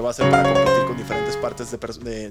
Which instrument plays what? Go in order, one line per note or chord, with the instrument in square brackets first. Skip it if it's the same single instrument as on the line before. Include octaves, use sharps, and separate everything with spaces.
[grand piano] C#3 F#3 C#5
F5
C#5
C#5
C5
G#4